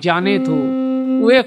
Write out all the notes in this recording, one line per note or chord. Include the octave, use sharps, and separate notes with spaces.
C4
C4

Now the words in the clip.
जाने थो उहे